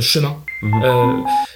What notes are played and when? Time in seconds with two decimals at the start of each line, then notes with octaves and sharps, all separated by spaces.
0.48 C7
0.73 A5
0.90 B5
1.03 C4
1.25 G#5